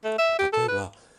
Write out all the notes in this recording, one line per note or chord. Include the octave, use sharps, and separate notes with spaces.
A3
E5
G4
A4
B4